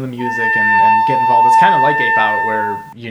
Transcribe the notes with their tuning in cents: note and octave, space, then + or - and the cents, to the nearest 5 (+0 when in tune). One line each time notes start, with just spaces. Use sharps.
A5 +30